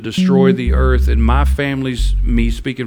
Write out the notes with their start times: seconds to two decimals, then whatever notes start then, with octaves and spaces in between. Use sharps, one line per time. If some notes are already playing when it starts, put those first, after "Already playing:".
0.18 F#3
0.66 C2
1.98 F#1